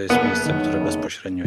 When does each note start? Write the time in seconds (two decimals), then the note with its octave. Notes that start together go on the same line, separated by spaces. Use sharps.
0.09 F#1 B3
0.45 F#2 D#3
0.81 F#1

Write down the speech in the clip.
jest miejsce, które bezpośrednio